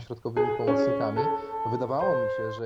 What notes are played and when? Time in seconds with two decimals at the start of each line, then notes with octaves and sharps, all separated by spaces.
0.37 G#4
0.67 C#4
1.16 A4
2.01 C5